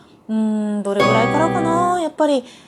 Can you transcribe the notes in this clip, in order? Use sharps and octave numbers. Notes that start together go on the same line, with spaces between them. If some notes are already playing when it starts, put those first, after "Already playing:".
C2 B2 B3 G4 C#5 D#6